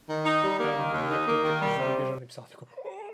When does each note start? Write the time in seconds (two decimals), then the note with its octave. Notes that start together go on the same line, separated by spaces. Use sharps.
0.09 D#3
0.25 D#4
0.43 G3
0.60 A#3
0.76 D#3
0.94 D#2
1.10 D#4
1.28 A#3
1.44 D#3
1.61 G3
1.78 C3